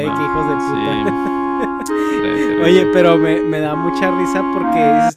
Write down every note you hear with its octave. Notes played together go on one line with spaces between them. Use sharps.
C#4 F4
D#4 G#4
C#4 F4
A#3 D#4